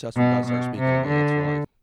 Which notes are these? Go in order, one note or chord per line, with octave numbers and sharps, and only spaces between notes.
B2
B2
C3
D3